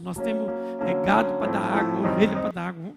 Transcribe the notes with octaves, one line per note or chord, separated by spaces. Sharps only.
F#3 A#3 C#4
F#3 A#3 C#4
D3 F#3 A#3 C#4
D3 F#3 A#3 C#4
A2 F3 A3 C4 E4
A2 F3 A3 C4 E4
F#2 D#3 G3 C4 D#4
C4 D#4